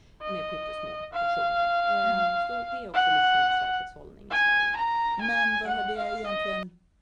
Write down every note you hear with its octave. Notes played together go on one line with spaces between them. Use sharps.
D#5
F5
F#5
G#5
A#5
G#5
F#5
F5
D#5